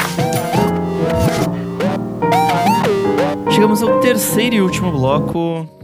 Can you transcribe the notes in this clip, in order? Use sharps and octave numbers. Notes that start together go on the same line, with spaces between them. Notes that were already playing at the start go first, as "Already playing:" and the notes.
Already playing: F2 A#4
E3 A#3 E4
F2 G#4
E3 A#3 E4
A#1
A#2 G3
A#1 A#4
A#2 G3
G2 G#4
E3 G#3 C4 A#4
G2 C5
E3 G#3 C4
E1
C#3 E3 G#3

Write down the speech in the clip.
Chegamos ao terceiro e último bloco,